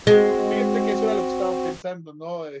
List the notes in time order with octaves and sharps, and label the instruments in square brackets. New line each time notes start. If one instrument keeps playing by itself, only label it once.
[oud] G#3 [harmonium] C4 F#4